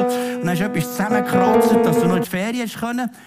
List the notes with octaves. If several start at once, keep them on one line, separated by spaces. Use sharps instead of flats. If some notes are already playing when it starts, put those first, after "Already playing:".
Already playing: B3
B3
B3
A3
A#3
A#3
A#3